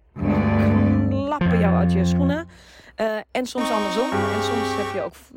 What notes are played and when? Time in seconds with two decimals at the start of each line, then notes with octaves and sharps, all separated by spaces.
0.19 D2 G2 G#3 A3 B3 D5
1.41 F2 F3
3.58 C4 D#4 C#6
4.12 G2 G4 G#4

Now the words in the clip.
echt klappen jou uit je schoenen. Uh, en soms andersom. En soms heb je ook...